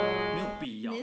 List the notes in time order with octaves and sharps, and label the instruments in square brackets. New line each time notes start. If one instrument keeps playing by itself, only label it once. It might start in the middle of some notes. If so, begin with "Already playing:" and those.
Already playing: [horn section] A#2 F#3 G#3